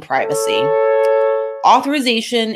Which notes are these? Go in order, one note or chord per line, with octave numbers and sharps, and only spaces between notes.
A4 C#5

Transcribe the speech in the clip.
privacy. Authorization